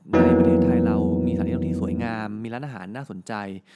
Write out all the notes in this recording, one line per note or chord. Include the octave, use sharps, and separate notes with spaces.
F2 E3 F#3 A#3 B3 D#4